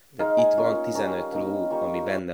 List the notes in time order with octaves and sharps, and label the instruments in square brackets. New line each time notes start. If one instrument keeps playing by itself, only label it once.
[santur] G#3 D#4 F5
G#5
A#3 C#4 F4
G3 A#3 C#4 A#5
A#3 D#4
G3 A#3 C#4 F4 C#6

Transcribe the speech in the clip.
Tehát itt van 15 ló, ami benne